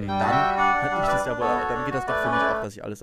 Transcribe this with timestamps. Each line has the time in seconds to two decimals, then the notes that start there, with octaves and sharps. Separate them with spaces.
0.08 G3 G5
0.20 F#4 A5
0.31 E5 G5
0.41 G3
0.57 D4 D5 F#5
0.75 D4
0.91 G3
1.03 E5
1.07 D4 B4 D5
1.24 D4
1.41 B3 A4 C#5
1.57 F#4
1.74 D4
1.91 F#4
2.07 A3 B4 D5
2.24 C#4
2.32 B4 D5
2.40 A3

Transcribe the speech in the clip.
hey, dann kann ich das ja wohl, dann geht das doch für mich auch, dass ich alles